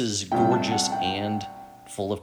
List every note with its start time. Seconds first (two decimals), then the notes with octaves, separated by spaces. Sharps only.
0.32 C2 A#2 G5
0.52 A5
0.71 F#5
0.92 G5